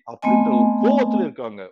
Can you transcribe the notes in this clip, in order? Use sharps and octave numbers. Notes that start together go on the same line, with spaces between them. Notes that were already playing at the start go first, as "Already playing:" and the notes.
A3 B3 C4 D#5 G#5